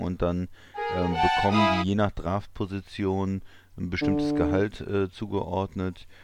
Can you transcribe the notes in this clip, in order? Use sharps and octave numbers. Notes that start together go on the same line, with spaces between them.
G#4 A#4
F#5 G5 A5
E4 G#4 F5 D#6
D3